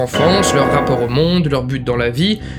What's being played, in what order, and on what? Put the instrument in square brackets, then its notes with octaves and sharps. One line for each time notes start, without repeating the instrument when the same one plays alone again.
[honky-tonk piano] G#1 G#3 F#7 [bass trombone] F2 [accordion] D#3 B3 [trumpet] C#5